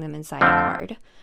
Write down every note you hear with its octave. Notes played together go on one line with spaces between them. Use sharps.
F2 D3 F3 A3 C4